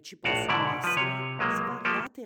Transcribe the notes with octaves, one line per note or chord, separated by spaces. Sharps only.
A#1 A2 F#4 D5 F5
G#2 B2 D3 E4 D5
F3 B4
C3 C#5
C#2 F#3 G#3 A#3
F3 A3 A#3 G4 A4